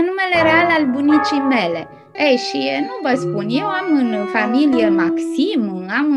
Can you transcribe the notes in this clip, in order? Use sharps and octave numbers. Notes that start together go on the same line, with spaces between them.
A2 F3 E4
E5
G#4 A4 C#5 D5 G#5
G4
D#3 F4
D#4
F#5
F#4
B3
E4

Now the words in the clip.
numele real al bunicii mele. Ei, și nu vă spun, eu am în familie Maxim, am